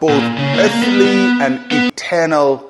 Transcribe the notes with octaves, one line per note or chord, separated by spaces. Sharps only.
A#2
C#3
A#3
A#3
B3
B3
B3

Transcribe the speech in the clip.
both earthly and eternal